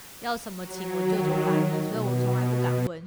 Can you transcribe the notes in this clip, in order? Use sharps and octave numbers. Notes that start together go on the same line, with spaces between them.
F#3
D#3
B2
B2